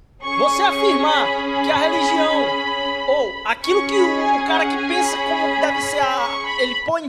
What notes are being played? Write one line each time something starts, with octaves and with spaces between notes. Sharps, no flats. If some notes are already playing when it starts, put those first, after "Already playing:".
C#4 G#4 C#6
C#6
B5
B5
C#4 G#4 C#6
B5
G#5
F#5
G#5
B5
C#6
B5